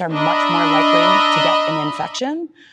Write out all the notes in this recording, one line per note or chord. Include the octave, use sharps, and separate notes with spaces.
D4 D#5 E5 A#5 B5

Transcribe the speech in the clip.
are much more likely to get an infection